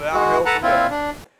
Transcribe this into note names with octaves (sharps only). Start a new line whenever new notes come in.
G#3 F#4
A4 B4 F#5 A5 A#5
A#2 C4 E4 F4
D4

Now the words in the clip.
downhill from there.